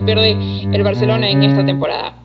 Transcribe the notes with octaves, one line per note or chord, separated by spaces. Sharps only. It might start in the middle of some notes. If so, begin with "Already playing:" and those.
Already playing: G2
G2
B2
C#3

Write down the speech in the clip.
pierde el Barcelona en esta temporada.